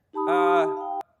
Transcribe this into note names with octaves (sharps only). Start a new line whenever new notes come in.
D#4 G4 A5 B5 D#6
F5 G5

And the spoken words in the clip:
uh,